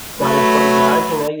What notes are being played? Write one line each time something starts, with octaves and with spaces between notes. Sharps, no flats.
F#3 A3 B4